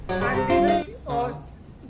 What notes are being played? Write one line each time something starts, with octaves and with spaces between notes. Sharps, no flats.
F#3
C#3
C3
F4
F5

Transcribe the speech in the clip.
and they will uh, हाँ.